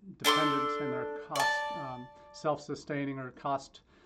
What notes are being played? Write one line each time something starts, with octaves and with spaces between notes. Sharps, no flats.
D4 A4 C6 D6
D5 A5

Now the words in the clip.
dependent and they're cost um, self sustaining or cost